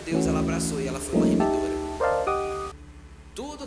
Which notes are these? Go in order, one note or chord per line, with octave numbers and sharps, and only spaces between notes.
E3 A3 C#4 F#4
F3 G3 A3 A#3 C#4 D#4
D#4 G4 E5 A5
A#4 C5 D5 D#5 F5 A5
G4 D#5 F#5 D6 D#6